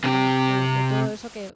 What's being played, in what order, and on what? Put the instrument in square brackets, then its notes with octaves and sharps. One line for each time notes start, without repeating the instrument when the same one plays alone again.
[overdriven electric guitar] C3 G4